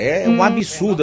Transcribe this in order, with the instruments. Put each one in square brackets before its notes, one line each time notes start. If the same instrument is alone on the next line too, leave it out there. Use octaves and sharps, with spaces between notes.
[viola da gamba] A#3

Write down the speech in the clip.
É um absurdo.